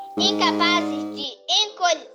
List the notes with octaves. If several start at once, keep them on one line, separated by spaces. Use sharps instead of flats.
G#2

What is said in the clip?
incapazes de